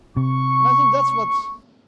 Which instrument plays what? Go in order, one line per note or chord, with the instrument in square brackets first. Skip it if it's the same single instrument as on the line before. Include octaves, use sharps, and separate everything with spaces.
[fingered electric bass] C3 [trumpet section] C#6